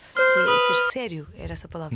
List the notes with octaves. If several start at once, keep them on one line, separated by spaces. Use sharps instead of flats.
C5 F6
F6
B4 D#6